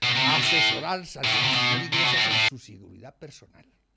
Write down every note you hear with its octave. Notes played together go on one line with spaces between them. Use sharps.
B2
C3
B2
A2
A2
B2
C3
B2
C3
B2
A2
A2